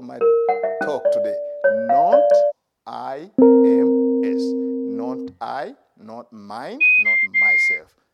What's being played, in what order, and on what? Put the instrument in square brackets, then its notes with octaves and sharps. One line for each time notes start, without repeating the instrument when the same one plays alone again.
[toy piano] A#4
F#5
E5
C#4
D5
C#5
F5
D5
D5
[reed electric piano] C4 A#4
[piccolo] D#7
C7
C7